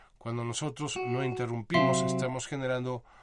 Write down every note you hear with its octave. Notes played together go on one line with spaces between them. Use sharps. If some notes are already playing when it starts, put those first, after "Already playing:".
F#4
C3 F#3 C4 E5 F5 C6